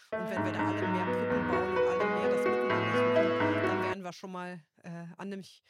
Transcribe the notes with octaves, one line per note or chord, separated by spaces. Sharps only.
A3
G#2
G#2
F#3
B3
E2
F#4
B4
G#3
B3
F#4
A2
B3
E4
G#2
F#4